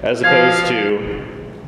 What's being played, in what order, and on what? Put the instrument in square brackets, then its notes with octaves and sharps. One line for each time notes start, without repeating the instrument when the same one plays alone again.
[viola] F3 [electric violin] F5 [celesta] G#6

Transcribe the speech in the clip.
As opposed to,